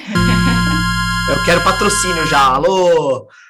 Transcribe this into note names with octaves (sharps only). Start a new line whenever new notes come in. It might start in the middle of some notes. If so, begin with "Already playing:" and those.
G1 A2 F3 C6 F6 G#6